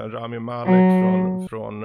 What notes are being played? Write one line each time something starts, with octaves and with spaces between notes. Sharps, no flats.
F#3